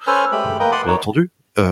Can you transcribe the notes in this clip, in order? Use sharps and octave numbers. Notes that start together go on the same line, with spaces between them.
C#4 A4 B4 C5 G#5 F6
G#3 A3 G4 B5
A#3 A#4 B4 D#5 G5
F#5 A5 B5 C6 D6 D#6
D#4 A#4 C#5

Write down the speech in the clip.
bien entendu.